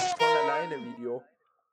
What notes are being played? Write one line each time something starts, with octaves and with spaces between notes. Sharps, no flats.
A#4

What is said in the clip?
von alleine Video.